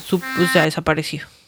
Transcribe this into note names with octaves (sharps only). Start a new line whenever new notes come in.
C4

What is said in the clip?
su- o sea, desaparecido.